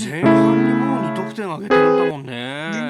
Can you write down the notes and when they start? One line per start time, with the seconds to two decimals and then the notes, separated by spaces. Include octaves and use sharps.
0.23 C#3 A3 E4
1.70 C4 G#4 B4